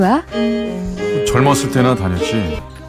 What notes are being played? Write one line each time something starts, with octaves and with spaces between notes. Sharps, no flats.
A#3 G#4 D#5
F#3
G#2 D#4 G#4
G3 C#4
G3
D#4 A4 A#4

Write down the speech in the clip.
와? 젊었을 때나 다녔지.